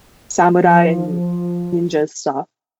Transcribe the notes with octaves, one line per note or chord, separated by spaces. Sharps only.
F3
F3